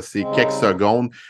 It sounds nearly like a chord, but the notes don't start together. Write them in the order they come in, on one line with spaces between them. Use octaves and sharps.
G#3 C4 C#3 G3 D#4